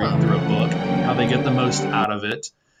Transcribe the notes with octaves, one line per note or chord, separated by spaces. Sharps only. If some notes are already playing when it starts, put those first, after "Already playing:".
Already playing: F2 C#3 E3 A3
F#5
D3 F#3 A#3 C#4 G5
G5
D3 G3 C4 F#5